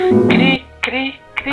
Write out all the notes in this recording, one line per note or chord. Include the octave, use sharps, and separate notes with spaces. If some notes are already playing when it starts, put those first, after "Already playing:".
Already playing: F#4
A#2 G#3 B3
A#1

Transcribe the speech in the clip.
Cri, cri, cri.